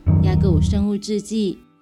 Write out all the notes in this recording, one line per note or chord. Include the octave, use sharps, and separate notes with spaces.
D#1 F#2 D#3 F#3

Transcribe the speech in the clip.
也佮有生物制剂。